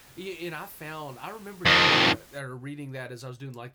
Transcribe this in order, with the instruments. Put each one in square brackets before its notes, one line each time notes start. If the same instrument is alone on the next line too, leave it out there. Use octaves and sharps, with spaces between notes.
[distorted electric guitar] F2 D#3